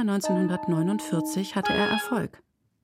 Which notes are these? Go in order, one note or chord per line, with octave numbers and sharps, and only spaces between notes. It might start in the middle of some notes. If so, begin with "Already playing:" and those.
D#4 A5
G#4 G#5 F6